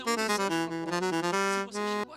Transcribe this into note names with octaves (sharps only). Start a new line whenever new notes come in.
A#3
A3
G#3
G3
E3
E3
E3
F3
F#3
E3
F3
G3
G#3